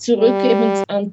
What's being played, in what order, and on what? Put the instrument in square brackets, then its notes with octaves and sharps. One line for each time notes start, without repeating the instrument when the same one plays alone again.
[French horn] G3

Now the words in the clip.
zurückgeben an